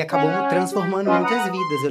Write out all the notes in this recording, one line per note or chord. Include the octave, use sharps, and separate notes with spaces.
C#4 C#5 F#5
G4
C#4 F4 B4 D#5
B4 F#5 A#5 D#6
C6